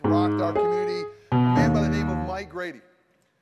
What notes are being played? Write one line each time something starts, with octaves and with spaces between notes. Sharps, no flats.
G#2
G#4
B2
D#2